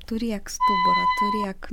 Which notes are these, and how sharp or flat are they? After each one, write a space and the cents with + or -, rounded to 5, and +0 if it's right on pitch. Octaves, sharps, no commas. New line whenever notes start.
B5 +30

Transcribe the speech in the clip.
turėk stuburą, turėk,